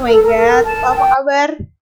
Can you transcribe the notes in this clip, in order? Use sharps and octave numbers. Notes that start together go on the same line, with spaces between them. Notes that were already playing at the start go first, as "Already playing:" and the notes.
A#4
A4
A#4
A#4
A5
A5
G5